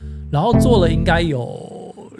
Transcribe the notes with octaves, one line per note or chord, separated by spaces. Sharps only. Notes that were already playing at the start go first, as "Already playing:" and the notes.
Already playing: D2 D3
F#1 E2 C3 A3 C4